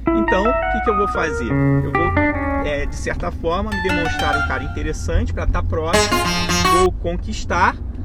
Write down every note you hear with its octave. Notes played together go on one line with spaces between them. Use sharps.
E4
A#5
E5
F#5
D#6
A#4
C#3
G4
D4
C#4
A5
D4
F#5
G5
F5
G#3
F4
F3
F3
F#4